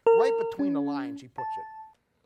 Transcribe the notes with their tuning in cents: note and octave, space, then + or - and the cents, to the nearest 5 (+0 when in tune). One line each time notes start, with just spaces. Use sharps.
A#4 -30
C#4 +35
A5 -5